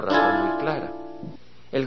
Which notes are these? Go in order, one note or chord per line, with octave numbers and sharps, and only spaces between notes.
D4 E4 F4 A4 G#5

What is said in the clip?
razón muy clara. El